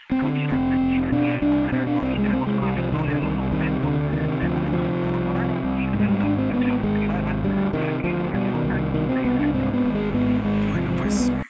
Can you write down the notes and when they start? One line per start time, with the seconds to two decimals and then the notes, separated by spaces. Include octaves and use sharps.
0.12 C4
0.22 D3
0.52 F1 C4
0.81 F1
1.12 B2 D4
1.42 C2 D4
1.72 B2 C4
1.87 D4
2.02 C2 C4
2.18 G#3
2.32 C3 C4
2.47 G#3
2.62 C2 G3
2.77 F3
2.92 C3 D#3
3.08 D3
3.22 C2 D#3
3.52 C3 D#3
3.83 D2 D3
4.12 C3 D#3
4.43 D2 F3
4.73 C3 F3
5.03 C2
5.34 C3
5.63 C2
5.93 G#2
6.00 G#3
6.09 G3
6.23 G#1 D4
6.38 C4
6.53 G#2 B3
6.83 G#1 G#3
7.13 C3
7.43 D2 G3
7.73 C3 D#3
8.04 D2 F3
8.34 B2 G3
8.54 D#3
8.64 C2
8.74 D#3
8.93 B2 D#3
9.09 C4
9.24 C2 B3
9.39 D4
9.54 G#2 C4
9.74 B3
9.84 G#1
9.94 G#3
10.14 G#2 B3
10.44 G#1 G#3
10.74 C3 F3
10.90 F3
11.04 C2 G#3
11.20 B3